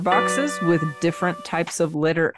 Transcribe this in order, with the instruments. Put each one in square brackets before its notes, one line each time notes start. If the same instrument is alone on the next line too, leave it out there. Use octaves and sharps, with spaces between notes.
[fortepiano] F#3 B4 D6 [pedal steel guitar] D5